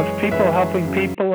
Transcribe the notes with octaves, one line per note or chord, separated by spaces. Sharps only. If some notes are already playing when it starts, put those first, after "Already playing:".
Already playing: F#2 E3 G#3 G#4 C#5
F#2 E3 G#3 B4 E5
F#2 C#3 F#3 C#4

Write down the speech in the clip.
it's people helping people,